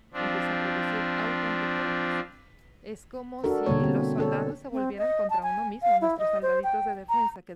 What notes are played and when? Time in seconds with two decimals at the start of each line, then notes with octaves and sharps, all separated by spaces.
0.13 F3 C4 D4
3.44 D4 F#4 A4 A#4
3.66 B2 D3 G3 A#3 C#5
3.80 D3 C4
4.18 D4 A4 C#5
4.72 C4
4.98 D#5
5.30 A5
5.43 G#5
5.83 F5
6.01 E4
6.19 D#5
6.42 C5
6.64 G5
7.09 A#5